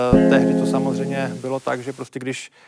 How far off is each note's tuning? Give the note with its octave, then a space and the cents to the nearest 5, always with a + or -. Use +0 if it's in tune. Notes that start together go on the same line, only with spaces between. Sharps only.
F3 -10 G#3 +30 C4 +25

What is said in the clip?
tehdy to samozřejmě bylo tak, že prostě když